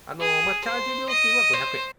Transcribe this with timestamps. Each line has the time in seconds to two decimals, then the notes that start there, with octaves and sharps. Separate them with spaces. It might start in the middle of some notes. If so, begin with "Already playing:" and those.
0.20 G#4
0.65 C5
1.10 D#5
1.53 C5